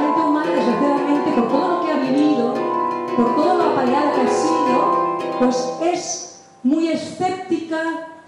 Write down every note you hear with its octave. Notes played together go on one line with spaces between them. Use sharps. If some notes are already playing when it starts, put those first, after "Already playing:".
Already playing: F#3 A3 C#4 E4 A#4 C5
F3 A3 C4 D#4 A4 B4
F#4 G#4
F4 G4
F4
F#3 B3 D4 E4 F#4
F4 G4
E4 F#4
F3 A3 C#4
C3 D#3 G#3 C4
B2 G3 B3 D#4 F4
E4
F4
F#3 B3 D#4 E4 F#4
F4 G4
F#4 G#4
G#4
B2 G3 C4 F4 G4
E4 F#4
B2 G3 C4 F#4 G#4
F4 G4
E4 F#4
E4 F#4
E3 G3 C4 E4 F4 G4
A#4 C5
E3 G3 C4 C#5 D#5
D#5 F5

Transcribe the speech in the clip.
mente humana, desgraciadamente, por todo lo que ha vivido, por todo lo apaleada que ha sido, pues es muy escéptica,